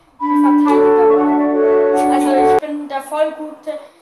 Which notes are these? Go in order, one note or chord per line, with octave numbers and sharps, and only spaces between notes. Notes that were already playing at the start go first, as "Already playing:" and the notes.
D4 B5
F#4 A4 C#5
D4 C#6
F#5
E5
D5
F#4 A4 C#5
E5
D4 F#5
E5
F#4 A4 C#5 F#5